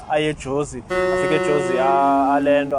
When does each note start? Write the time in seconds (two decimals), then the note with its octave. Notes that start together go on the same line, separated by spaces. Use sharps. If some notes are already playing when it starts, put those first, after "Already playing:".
0.91 F#3 F4
2.00 C#4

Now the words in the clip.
aye ejozi afike ejozi ale nto